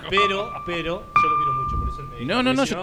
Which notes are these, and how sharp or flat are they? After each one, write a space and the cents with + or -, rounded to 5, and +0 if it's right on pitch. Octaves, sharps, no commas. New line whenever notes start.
D6 +5
D6 +25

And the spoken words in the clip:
Pero, pero, yo lo quiero mucho, por eso él me No, no, no, si yo